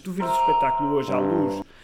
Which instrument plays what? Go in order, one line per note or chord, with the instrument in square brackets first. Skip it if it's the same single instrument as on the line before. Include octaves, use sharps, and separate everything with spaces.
[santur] A#4 C5 E5
[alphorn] G2